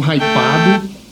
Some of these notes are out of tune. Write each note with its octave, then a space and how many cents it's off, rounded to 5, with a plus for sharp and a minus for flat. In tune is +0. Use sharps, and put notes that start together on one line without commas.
A3 +10 G5 +0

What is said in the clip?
hypado